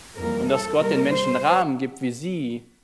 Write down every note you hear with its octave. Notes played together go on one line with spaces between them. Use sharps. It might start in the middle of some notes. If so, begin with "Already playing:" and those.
F2 E3 G3 A#3 A#4
A4
C3 G3 A#3 A#4
C5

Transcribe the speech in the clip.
und dass Gott den Menschen Rahmen gibt, wie sie